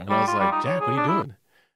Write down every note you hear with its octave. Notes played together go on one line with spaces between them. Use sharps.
G3
F4
G3
D#4
C#5
G#4
D4
E4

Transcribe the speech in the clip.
And I was like, Jack, what are you doing?